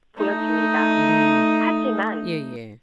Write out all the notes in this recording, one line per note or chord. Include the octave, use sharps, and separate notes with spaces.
A3 D#4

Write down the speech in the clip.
보여집니다. 네. 하지만 예, 예.